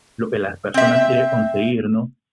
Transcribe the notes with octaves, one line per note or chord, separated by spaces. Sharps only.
C4 E5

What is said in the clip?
lo que las personas quieren conseguir, ¿no?